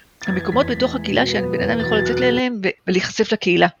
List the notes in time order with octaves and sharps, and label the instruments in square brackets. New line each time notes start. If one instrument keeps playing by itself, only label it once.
[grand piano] A6
E2 G#6
E2 B6
G#3
B2
B3
E2
F#3 A6
A6
B2 F#6
A6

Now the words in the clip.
המקומות בתוך הקהילה שהבן אדם יכול לצאת אליהם ולהיחשף לקהילה.